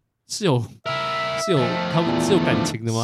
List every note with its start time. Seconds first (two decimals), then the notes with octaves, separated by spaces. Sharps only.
0.86 E4 A#4 E5
1.58 D#3 F3 A3
2.06 E2 A#2
2.41 F3 D4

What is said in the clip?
是有是有他们是有感情的吗？